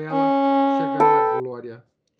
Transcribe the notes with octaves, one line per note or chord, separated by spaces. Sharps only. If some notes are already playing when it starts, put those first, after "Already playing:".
C#4
A4 B4 G5